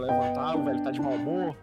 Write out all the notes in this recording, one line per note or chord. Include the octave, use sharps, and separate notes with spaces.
B3 D#5 G5
D4
D4